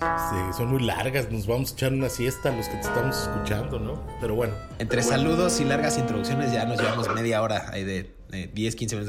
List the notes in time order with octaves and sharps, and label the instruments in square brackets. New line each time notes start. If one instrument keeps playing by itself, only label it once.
[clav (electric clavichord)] E3 C#4
[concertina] B5 F6
[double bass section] G#1 C#2 [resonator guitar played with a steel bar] B4 [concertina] G5 G#5 A#5
[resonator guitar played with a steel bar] G#3 A#3 [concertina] D#5 A5
[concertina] C4
A4
E5
[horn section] G2 A#3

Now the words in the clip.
este, son muy largas, nos vamos a echar una siesta los que te estamos escuchando, ¿no? Pero bueno. Entre saludos y largas introducciones ya nos llevamos media hora ahí de, 10, 15 minutos